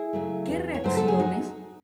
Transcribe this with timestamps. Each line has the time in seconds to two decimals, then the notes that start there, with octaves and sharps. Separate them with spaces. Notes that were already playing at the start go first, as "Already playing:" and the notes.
Already playing: E4 G#4
0.13 C#3 F#3 A3
0.48 E2
0.74 C#5
0.84 C#3 F#3 A3 C5
0.97 A4
1.08 G#4
1.20 D#4 F#4